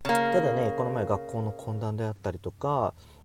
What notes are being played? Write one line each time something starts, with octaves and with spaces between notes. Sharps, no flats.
C#3 A#3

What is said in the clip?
ただねこの前学校の懇談であったりとか